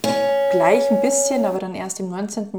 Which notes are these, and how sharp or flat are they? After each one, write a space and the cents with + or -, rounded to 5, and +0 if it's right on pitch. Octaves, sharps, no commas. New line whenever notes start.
C#4 +5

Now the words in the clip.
gleich ein bisschen, aber dann erst im 19.